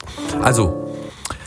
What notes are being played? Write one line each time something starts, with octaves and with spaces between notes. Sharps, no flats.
D4
E3
D3
A2
F3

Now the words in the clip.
Also,